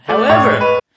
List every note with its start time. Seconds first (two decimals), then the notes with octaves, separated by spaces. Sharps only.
0.09 A3 D5
0.29 A2 C#5
0.51 G#3
0.61 B4